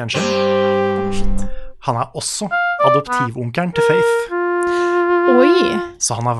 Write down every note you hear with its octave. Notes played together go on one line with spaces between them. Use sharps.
G2 C4 G4
F5
D5
B3
A#4
F4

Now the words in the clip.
Engine. Oh, shit. Han er også adoptivonkelen til Faith, Oi. så han har